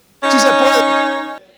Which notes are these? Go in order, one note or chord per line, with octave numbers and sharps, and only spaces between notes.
C#4 D#4 C#5